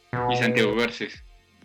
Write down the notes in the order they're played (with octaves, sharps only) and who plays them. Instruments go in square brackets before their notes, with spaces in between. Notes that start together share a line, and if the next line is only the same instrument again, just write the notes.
[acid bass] B2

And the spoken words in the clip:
y Santiago Garces.